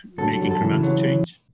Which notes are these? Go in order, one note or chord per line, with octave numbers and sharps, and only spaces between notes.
D3 F#3 A4
G3
D3 F#3
A4
C#3 E3
F#3